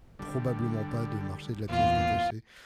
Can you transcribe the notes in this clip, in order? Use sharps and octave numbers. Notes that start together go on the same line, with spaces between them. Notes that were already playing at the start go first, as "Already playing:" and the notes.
D3 G3
E2 A#2 F4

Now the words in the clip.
probablement pas de marché de la pièce détachée